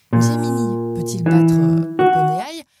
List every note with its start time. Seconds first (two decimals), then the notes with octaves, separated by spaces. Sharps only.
0.13 A#2
1.26 E3
1.99 F#4